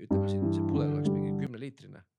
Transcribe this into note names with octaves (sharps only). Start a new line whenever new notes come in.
G2
E3
D3
G3